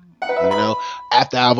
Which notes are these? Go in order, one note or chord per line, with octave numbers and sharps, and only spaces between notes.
F#5
B4
E5
B4
B5